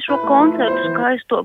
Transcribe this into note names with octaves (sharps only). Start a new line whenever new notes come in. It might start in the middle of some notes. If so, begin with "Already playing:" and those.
E4 B4
A3
F3
E4
B3 C5
E3